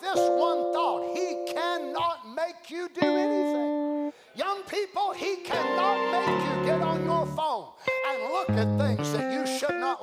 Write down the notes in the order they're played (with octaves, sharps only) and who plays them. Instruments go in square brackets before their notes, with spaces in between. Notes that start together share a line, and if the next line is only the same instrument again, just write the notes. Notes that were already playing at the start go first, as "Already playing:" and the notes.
[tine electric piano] F4 C5 D5 F5
[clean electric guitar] D4
[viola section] F4
[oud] G3 C4 F#4 [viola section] A#4 A5 C6 [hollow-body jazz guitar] B4
[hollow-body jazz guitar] D2 B5 [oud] F3 E4 [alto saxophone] F#3
[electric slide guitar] C5
G#2
D3
C4
F4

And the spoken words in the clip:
this one thought He cannot make you do anything. Young people, He cannot make you get on your phone and look at things that you should not